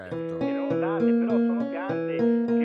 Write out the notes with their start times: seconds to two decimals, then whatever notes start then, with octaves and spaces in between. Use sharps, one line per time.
0.11 E3
0.41 C#4
0.70 E3
1.00 A#3
1.30 A#3
1.60 C#4
1.89 E3
2.19 A#3
2.48 A#3